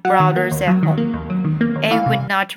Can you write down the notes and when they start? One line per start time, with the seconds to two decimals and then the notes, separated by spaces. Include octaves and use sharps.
0.05 F#3 F#5
0.20 D#3
0.36 A#3
0.51 D#2
0.67 F#3
0.83 D#3
0.98 A#3
1.14 D#2
1.30 F#3
1.45 D#3
1.61 A#3
1.76 D#2
1.91 E3 F5
2.06 C3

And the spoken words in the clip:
brothers at home and would not